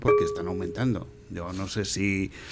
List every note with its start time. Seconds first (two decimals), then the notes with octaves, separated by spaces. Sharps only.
0.08 G#4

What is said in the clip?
Porque están aumentando. Yo no sé si